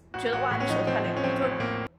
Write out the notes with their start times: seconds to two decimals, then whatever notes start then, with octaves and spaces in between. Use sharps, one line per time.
0.14 A1 F#4
0.33 A1 F#4
0.51 A2
0.60 C#4
0.69 F3 D#4
0.87 F3 C4
1.05 F3
1.17 C#4
1.24 F3 C4
1.42 A1
1.60 A2 A#3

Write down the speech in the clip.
觉得哇，你手太凉了，就是。